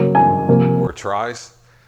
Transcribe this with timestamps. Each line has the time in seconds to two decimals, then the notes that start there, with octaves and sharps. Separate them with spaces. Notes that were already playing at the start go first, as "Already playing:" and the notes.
Already playing: C#3 F#3 A#3
0.15 G#5
0.48 C3 F3 A#3